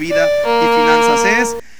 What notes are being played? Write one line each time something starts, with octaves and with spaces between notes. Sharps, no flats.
D5
A#3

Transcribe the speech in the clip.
vida y finanzas es